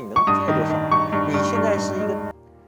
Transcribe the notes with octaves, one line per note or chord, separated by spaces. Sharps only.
C#6
G2 D#6
D#3
D#3
G2 C#6
G2
G2
G2
G2
G#3